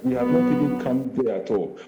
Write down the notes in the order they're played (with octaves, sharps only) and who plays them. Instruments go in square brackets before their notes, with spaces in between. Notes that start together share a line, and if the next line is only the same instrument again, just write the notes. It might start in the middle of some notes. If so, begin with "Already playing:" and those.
[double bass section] F#3 B3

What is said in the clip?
We have not even come there at all.